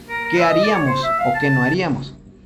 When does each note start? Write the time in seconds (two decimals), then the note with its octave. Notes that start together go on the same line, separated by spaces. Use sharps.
0.09 A#4
0.24 A#4
0.38 E5
0.50 D#5
0.63 D5
0.75 C#5
0.87 C5
1.03 E5
1.19 F5
1.35 A5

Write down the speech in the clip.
¿qué haríamos o qué no haríamos?